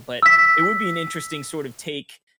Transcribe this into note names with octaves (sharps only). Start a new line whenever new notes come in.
E6 B6